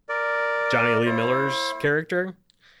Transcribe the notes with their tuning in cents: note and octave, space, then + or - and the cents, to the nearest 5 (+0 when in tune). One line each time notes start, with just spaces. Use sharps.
A#4 +0 D5 +0
A#3 -30 E4 +0 C5 +40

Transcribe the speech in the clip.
Johnny Lee Miller's character.